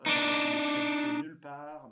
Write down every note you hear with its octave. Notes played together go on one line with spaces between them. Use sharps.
D4 D#4